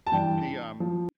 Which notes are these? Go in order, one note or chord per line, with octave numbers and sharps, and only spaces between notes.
A5
G2 E3 G5
F3